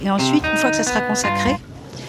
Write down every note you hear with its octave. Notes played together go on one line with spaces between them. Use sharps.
C3
D#4
B3
G2 F4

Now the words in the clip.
Et ensuite, une fois que ça sera consacré,